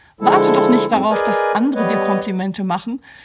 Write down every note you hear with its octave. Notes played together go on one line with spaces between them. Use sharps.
D3 F3 G#3 E4 A4
F2 G#2 C4
G#4 A#4 B4 D5 D#5 G#5
G3 B3 B4 C#5 D#5